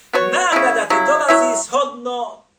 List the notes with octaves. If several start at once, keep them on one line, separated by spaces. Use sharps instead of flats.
B3 F#4 C#5
C#3 F#3 E4
C#3 F#3 E4
F#3 E4 C#5 E5